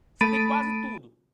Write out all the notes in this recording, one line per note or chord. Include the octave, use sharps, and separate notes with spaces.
A3 B5 A6 D7 D#7